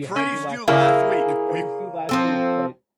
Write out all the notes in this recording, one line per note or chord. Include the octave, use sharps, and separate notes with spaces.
C#4
C#3 A#3 E4 G#4
F3 C4 A4